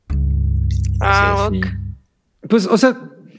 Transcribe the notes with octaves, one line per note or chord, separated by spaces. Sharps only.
C#2 G2